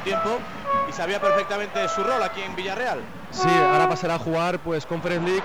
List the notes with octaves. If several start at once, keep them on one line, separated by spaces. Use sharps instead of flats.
E5
C#5
D5
E5
F#4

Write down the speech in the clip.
tiempo, y sabía perfectamente su rol aquí en Villarreal. Sí, ahora pasará a jugar pues Conference League.